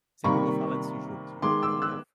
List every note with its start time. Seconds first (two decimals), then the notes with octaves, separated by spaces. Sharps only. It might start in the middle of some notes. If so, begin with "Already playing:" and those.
0.24 C3 D#3 G3 A#3 B5 C#6
1.42 D#3 G#3 C6 D6
1.62 D6 E6
1.82 E6 F#6